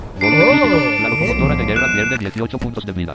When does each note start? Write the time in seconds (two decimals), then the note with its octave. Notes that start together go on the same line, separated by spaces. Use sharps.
0.21 D4 C7 D7
0.73 D6
1.22 B1 F3
1.76 F#6 E7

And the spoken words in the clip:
Golpe Oh, crítico. La bien. locomotora de guerra pierde 18 puntos de vida.